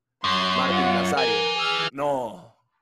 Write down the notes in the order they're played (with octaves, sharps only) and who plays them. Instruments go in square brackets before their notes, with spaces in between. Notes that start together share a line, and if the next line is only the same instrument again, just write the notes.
[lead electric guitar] F#2 [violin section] C6
[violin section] F4 F#5
[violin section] A#4 [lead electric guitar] B4 G#5
[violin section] G#4 E6 F6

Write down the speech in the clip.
Martin Nazario. No.